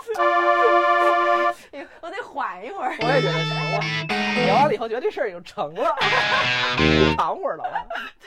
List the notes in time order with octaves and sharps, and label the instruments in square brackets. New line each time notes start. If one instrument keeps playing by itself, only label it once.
[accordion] F4 D5
[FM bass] D#3 [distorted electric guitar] A4
[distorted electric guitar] E4 A4
[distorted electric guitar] A2 D#4 [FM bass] G#3 [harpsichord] F#5
[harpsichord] A1 B2
D3
[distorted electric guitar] D3 G#3
B2
[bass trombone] D#2 [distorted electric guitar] C3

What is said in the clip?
我得缓一会儿。我也觉得是哇。聊完了以后，觉得这事儿已经成了，可以躺会儿了吧。